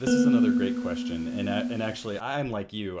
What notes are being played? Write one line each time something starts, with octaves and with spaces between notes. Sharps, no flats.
A#3 B3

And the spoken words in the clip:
This is another great question. And uh, and actually, I'm like you.